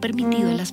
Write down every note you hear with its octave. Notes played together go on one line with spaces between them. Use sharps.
A#3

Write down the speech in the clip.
permitido a las